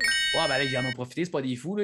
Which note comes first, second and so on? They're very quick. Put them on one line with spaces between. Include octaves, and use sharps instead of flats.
A#6 C#7 G6 F#7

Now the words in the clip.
ouais. Ouais, ben là, ils en ont profité, c'est pas des fous, là.